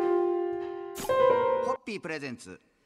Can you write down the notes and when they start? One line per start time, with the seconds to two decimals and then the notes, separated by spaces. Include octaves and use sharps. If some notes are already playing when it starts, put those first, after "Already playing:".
Already playing: F4 G4
1.09 C5
1.20 B4
1.30 A#4 C5